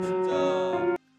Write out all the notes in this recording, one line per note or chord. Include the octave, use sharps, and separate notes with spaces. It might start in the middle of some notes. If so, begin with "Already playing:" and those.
Already playing: F#3
C#4
F4